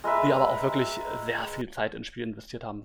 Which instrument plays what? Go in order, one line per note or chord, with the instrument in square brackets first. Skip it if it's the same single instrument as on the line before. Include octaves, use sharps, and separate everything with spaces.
[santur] G#3 A#4 B4 E5